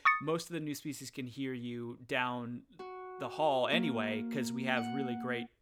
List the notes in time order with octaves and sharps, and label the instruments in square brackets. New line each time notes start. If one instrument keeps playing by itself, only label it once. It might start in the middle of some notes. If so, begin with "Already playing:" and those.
[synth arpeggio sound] C#6 D#6 A6 C#7
[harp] F#4
A#3
F#5